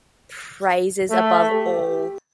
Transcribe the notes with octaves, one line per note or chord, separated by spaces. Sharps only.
A3
G4